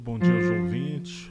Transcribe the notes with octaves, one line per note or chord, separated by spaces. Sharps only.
F3